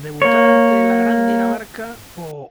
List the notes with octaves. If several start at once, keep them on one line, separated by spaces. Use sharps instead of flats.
A#3 C#5